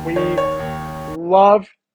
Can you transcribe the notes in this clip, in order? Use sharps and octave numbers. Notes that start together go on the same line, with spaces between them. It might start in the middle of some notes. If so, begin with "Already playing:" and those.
Already playing: D#2
D#3 C#5
C#5
D#2